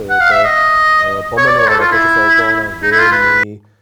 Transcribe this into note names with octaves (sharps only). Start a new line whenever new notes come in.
F#5
F5
E5
D#5
C#5
D5
C#5
A4
F4
E4
D#4
E4
F4
B4